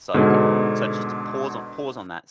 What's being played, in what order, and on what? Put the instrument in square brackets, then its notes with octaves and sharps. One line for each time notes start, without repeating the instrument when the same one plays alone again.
[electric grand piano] G#2 B2 D3